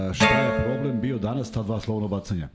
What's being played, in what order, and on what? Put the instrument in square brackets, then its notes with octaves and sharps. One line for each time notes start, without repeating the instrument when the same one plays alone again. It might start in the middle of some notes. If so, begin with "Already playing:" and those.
[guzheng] A3 C#5 D#5 F5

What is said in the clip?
Šta je problem bio danas ta dva slovno bacanja?